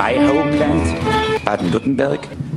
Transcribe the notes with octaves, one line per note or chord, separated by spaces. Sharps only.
D4
E2
A4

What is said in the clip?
my homeland, Baden-Württemberg,